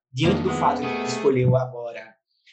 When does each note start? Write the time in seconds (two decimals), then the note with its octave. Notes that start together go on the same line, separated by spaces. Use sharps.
0.24 F2 D#3 F3 A#3 D4
0.47 E3 G#3 B3
0.83 C3 D#3 A3 G#4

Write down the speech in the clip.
Diante do fato que tu escolheu agora,